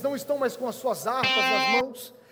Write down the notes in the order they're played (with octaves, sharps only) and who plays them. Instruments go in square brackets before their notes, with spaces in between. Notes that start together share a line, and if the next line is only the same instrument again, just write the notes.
[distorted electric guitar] C4